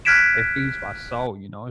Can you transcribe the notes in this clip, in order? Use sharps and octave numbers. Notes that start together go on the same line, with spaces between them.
F6 F#6 G#6 B6 D7 E7